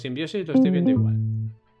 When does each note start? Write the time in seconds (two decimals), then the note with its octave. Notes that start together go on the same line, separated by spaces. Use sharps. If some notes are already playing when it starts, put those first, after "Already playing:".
0.54 C4
0.65 F#3
0.75 F3
0.86 C4
0.96 A2